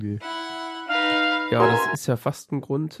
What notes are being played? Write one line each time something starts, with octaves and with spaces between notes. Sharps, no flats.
E4 F#5
D#4 B4 F5
F#4 A#4 E5 G#5 C6